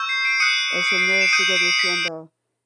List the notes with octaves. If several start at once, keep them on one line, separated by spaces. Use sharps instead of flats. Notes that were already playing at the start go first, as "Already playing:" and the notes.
Already playing: C#6 E6 G6
C7
C7 D7
D#6 F#6 C#7 D#7
C7 D7
C7 D7
C7 D7
D7 E7
D#6 G6 C#7 D#7
C7 D7
B6 C#7